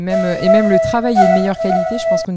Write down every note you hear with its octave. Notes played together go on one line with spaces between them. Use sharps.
E5
F#5
E5
E5
F#5
E5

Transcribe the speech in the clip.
même, et même le travail est de meilleure qualité. Je pense qu'on